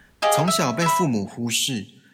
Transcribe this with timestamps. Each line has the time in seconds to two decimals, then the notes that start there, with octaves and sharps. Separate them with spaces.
0.22 G4 G#4 D#5 F5
0.48 E5
0.82 E5 B5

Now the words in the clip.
从小被父母忽视，